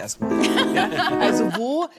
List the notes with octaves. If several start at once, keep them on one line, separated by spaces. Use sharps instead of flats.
A3 C4
E4 G4
D#4 F#4
D#4 F#4
B3 D#4
B3 D#4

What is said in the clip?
erstmal. Ja? Also wo?